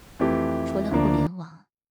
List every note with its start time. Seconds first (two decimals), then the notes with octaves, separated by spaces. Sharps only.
0.19 F2 E3 A3 E4 G4
0.91 D2 D3 F3 A#3 D4